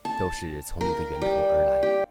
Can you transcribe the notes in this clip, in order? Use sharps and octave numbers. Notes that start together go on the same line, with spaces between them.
A5
A#4
G3
G4